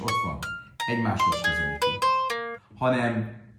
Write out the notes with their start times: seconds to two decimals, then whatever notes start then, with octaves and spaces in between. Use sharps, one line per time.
0.08 C#6
0.43 F6
0.80 A#5
1.20 C6
1.32 D5
1.44 G#4
1.82 B4
2.02 C5
2.30 A#3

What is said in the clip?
ott van, egymáshoz közelíti, hanem